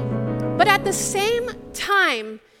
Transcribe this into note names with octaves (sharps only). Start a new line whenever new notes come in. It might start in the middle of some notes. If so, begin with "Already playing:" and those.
Already playing: B2 G#3 A3 B3 C#4
A3 C#4
B3 D#4
B3 D#4
C#3 A3 C#4
G#3 B3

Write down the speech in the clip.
But at the same time